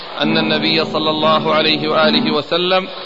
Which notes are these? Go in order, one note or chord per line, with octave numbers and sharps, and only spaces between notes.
A3
E2 C3 E3 G3
F#3 A3
A3
E3 G3 B3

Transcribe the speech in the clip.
أن النبي صلى الله عليه وآله وسلم